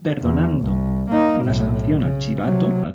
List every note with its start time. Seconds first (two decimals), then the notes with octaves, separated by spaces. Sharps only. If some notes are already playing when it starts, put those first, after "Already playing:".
0.20 E2
0.61 C2
1.10 A#3 D#4
1.44 B1 A2
2.01 C#3
2.41 C3 F#3